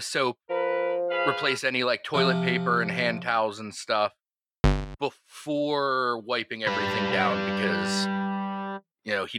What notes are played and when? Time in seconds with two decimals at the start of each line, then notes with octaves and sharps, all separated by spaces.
0.50 F3 A#4 B4
1.10 G#4 B4 F5
2.14 C3 F3
4.64 G1
6.67 G3 B4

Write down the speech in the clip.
soap, replace any like toilet paper and hand towels and stuff before wiping everything down because you know, he